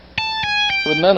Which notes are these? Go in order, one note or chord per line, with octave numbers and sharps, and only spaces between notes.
A5
G#5
G5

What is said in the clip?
would none